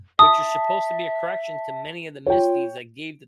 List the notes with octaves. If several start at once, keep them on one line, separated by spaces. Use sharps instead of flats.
E5 A5 D#6
F4 C#5 G5